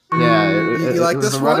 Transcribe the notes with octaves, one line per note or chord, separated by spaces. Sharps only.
E3 F#4 C#6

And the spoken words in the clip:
Yeah, it, You, it- you it like was this the right one?